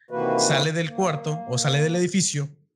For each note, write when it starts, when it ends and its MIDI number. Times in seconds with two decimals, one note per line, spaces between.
0.11 0.62 48
0.11 0.62 51
0.11 0.62 52
0.11 0.62 58
0.11 0.62 66
0.11 0.62 71
0.85 1.96 58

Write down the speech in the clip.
sale del cuarto o sale del edificio